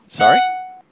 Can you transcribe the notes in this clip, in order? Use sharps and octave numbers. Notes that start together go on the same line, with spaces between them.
F#5